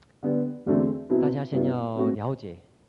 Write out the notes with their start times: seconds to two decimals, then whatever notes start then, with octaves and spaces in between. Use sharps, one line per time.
0.23 D3 G3 B3
0.66 E2 D3 F#3 A3 C4
1.10 B2 F#3 C4 E4
1.52 G2 F#3 B3 E4
1.95 B2 A3 C4 F#4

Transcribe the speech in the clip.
大家先要了解